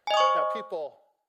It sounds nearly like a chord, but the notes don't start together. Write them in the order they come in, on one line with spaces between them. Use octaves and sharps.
G#5 D#5 D#6 C#6 C5